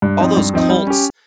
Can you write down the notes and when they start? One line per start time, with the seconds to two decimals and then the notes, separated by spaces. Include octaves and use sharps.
0.02 G2
0.20 F3 C4 D#4
0.37 G2
0.54 F3 C4 D#4
0.69 G3
0.87 C#4 G4